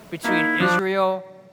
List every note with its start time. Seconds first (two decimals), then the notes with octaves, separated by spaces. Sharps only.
0.24 A#3 D#4 E4
0.60 F3 D4